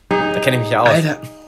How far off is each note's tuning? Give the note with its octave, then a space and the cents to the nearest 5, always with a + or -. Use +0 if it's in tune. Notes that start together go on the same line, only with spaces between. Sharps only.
D#4 +0 G#4 -40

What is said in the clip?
Da kenne ich mich ja aus. Alter,